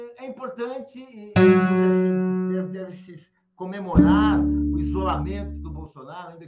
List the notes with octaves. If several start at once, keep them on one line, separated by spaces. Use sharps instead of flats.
F#3
D2 F#3 D4